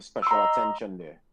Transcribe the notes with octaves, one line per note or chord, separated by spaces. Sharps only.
D#5 A#5 C6 E6